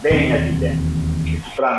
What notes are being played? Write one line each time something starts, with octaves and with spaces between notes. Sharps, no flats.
E1 D#2 C4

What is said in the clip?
bem aqui dentro. Isso para